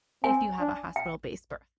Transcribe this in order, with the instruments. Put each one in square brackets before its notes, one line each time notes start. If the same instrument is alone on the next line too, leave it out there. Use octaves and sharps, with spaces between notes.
[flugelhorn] C4 [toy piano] G#5
[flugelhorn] D4
[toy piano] G5